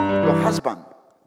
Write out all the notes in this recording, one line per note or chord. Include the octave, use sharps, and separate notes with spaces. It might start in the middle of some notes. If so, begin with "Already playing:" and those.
Already playing: G2 A#5
G3
E3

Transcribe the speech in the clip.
your husband,